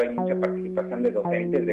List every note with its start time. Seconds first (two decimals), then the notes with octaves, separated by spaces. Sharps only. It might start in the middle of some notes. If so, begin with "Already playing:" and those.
0.18 F#3
1.25 F3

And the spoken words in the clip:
hay mucha participación de docentes, de